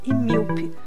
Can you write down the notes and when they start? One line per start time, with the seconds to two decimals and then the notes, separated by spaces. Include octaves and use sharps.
0.10 A2
0.30 E3 G3
0.49 E3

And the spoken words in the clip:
e míope.